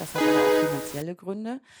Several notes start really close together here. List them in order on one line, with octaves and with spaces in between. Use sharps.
B4 G#4 D#4